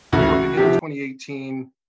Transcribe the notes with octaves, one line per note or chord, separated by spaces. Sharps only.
C#2 C#3 E3 A3 F#4
C3 F3 G4